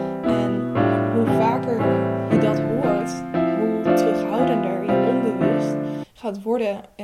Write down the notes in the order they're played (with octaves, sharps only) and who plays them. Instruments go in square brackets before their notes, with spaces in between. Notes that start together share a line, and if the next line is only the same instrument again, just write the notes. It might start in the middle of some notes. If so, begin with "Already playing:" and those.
Already playing: [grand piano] E3 G3 C4
B2 B3 E4
A2 G3 D4 F4
C3 E3 G3
A2 E3 G3 C4
D3 F3 A3 E4
F3 C4 F4
F3 C4 E4
F3 A3 D4 F4
E3 B3 F4
C3 G3 C4 F4
D3 F3 A3 D4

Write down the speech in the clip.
En hoe vaker je dat hoort, hoe terughoudender je onbewust gaat worden